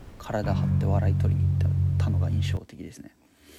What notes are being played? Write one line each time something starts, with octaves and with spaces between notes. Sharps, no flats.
F#1 F2